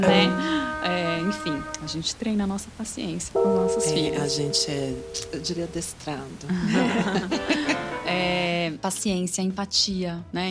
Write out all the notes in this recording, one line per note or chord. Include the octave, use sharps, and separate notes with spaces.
E3 F#3 D#4
G4 A#4 E5
A#2 C#4 G#4 B4 C#5 F5
D4 G4 A4 B4 C5
A2 D3 F3 C4 D4 F4
A3 B3 C4 D#4
D3 D#4 E4